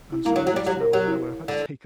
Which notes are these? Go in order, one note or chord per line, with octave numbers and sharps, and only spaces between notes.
E4
A#3 E4
F#3
F#3 F#4
G3
F#3 G4
A#4
F#3 G4
E4
D3